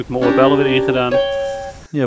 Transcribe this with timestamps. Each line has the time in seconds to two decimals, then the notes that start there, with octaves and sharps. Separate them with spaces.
0.21 C#4 D4 G4 A#4
1.11 C#5 G5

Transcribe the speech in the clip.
ik mijn oorbellen weer ingedaan. Ja,